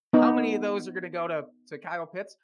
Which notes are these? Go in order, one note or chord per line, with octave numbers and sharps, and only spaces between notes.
B3 D#4